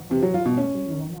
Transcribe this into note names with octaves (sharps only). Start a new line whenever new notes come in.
C3
F#3
F4
B2
C#4